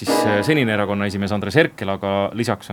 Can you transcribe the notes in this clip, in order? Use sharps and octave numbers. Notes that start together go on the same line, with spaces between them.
A#3 D4 D#4 F4 G#4 B4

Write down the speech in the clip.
siis senine erakonna esimees Andres Herkel, aga lisaks